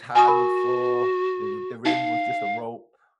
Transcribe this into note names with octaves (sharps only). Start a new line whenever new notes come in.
F#4 G#5 D#6
A#4 B5
D#4 F5